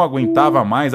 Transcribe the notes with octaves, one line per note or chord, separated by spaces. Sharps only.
E4